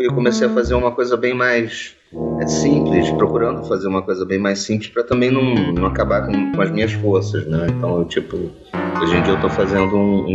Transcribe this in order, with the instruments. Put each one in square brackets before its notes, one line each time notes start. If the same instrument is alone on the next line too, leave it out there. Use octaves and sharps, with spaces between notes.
[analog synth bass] C#3
A3
C#2
[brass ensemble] D#2 A#2 E3
[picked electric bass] B2
D3
C2
C2
C#4
E3
G#2
B2
[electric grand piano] F#2 F3 F#3 D4
A5 C6 C#6 D#6 F#6
A#1 D#2 A2 D#3 E3 D#5
A#5 C6 C7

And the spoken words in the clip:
e eu comecei a fazer uma coisa bem mais é, simples, procurando fazer uma coisa bem mais simples para também não, não acabar com, com, as minhas forças, né? Então, eu, tipo, hoje em dia eu estou fazendo um,